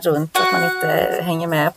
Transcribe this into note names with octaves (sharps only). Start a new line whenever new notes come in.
F#4 F#5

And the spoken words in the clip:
runt att man inte hänger med